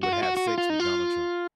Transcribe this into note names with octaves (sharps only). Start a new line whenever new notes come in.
F#4
F4
F#4
F#4
F4
F4
D#4
F4